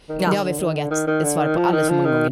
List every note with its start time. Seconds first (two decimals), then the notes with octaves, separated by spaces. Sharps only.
0.09 D#3
0.26 D#3
0.42 D3
0.59 D#3
0.75 D3
0.91 D#3
1.07 D#3
1.24 D3
1.40 D#3
1.57 F3
1.73 D#3
1.89 F3
2.05 D#3